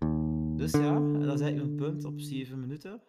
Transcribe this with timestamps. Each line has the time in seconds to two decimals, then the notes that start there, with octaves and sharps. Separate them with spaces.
0.02 D#2
0.74 D3